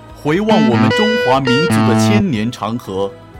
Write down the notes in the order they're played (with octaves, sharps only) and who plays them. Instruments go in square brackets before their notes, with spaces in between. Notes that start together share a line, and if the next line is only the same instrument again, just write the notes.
[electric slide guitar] A3
A2
B4
A#4
A2